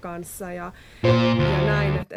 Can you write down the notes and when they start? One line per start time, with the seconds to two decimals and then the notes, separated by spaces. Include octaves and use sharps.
1.04 A#2 F4 C5
1.39 D2